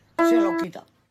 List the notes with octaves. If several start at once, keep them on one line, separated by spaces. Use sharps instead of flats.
E4